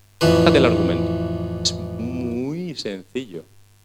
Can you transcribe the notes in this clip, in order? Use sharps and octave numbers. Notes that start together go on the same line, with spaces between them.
A1 F2 E3 B4